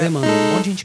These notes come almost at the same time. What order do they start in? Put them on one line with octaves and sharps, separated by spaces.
D#4 G#3 A4